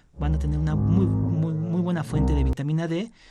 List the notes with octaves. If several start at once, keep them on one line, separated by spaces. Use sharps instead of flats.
C#2
G#1
A2
C2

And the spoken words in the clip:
van a tener una muy, muy, muy buena fuente de vitamina D.